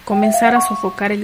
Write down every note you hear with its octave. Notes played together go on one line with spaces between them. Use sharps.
G5
E5
F5
F#5
C#6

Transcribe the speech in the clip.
comenzar a sofocar el